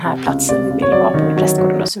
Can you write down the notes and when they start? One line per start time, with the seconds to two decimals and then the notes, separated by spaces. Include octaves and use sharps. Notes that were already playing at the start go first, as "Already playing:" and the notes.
0.05 C3
0.26 C#2
0.49 C3 D5
0.70 C#2
0.82 C#5
0.92 F#3 D5
1.14 D#3
1.36 F#3
1.58 F#3